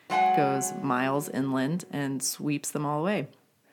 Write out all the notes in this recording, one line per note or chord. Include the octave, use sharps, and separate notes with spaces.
F#3 G#3 F#5 G#5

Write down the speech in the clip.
goes miles inland and sweeps them all away.